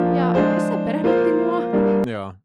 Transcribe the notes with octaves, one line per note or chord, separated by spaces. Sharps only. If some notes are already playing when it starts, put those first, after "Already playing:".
Already playing: F3 A#3 D4 F4
G#3 D4 G#4 C5
A#3 F4 C5
G3 A#3 D4